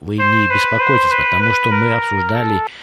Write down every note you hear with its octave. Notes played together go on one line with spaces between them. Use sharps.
C5
B4
C5
B4
B4
A#4
A4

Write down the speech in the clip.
Вы не беспокойтесь, потому что мы обсуждали